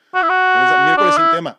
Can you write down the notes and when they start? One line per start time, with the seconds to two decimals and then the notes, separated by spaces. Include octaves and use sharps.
0.14 F#4
0.22 E4
0.29 F#4
0.97 D4
1.17 E4